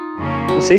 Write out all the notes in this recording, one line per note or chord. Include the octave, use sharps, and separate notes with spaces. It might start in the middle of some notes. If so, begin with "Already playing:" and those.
Already playing: D#4 F4
F2 C#3 F3 A#3 C#4
F#3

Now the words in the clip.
Não sei